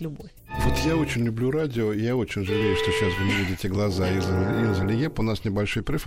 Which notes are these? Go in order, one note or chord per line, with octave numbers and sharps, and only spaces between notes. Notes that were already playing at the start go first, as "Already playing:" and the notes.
C#2 C3 A5 D#6
G4 A4 B4
F#6
C#2 A#2 D3 G3 B3 G4